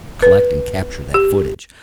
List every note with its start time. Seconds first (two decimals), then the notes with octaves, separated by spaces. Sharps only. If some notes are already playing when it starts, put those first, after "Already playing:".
0.22 B4
1.14 G4